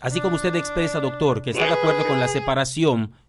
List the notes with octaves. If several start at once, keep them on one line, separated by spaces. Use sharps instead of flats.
D4
G#4 B4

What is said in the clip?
Así como usted expresa, doctor, que está de acuerdo con la separación,